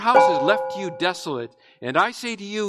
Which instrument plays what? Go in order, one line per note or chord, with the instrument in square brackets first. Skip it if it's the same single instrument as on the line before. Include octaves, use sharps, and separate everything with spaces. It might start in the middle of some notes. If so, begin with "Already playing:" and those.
[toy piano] C5 G#5 B5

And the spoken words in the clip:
house is left to you desolate, and I say to you,